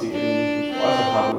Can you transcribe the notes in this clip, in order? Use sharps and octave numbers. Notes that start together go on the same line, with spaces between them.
D4
C4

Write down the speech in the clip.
sie eben nicht geäußert haben